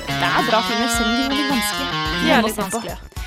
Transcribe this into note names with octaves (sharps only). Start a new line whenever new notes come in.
C#3
D#3
F#3
A#3
G#3
G#3
F3
D#3
F3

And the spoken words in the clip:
det er bra filmer, selv om de var litt vanskelige. De er litt vanskelige.